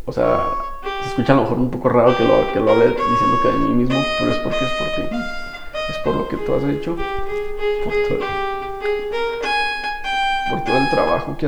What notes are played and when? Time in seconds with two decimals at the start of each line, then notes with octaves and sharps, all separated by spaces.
0.21 C#5
0.83 G4
2.06 G4
2.66 A#4
2.97 C#5
3.89 D#5
4.51 D#5
5.12 F5
5.74 D#5
6.05 C5
6.36 G#4
6.97 G4
7.27 G#4
7.57 G#4
7.89 G#4
8.20 G4
8.80 G#4
9.11 A#4
9.42 G#5
10.04 G5
10.65 G#5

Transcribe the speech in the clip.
o sea, se escucha a lo mejor un poco raro que lo, que lo hable diciendo que de mí mismo, pero es porque es por ti. Es por lo que tú has hecho, por todo, por todo el trabajo que